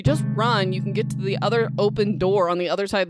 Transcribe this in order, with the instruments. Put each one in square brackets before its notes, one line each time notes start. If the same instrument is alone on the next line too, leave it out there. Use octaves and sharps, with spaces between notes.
[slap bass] C3 D#3 G#3 A3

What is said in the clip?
just run, you can get to the other open door on the other side of